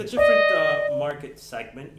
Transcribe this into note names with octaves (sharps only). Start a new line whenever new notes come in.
D5 D#5